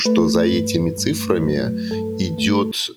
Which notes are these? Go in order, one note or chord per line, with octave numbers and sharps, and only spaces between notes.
A3 B4
G2
G2
F#3
G2 A4
A3